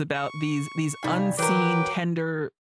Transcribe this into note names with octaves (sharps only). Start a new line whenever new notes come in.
C#6
C3 G3 D#4 F5 G#5
E3 F#3 A#4 B4 G5 D6